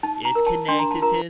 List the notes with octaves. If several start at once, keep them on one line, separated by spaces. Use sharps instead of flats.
D#4 A5
A#5
A#4
A5
D4 C6
A#5
A5
F4 A#4 A#5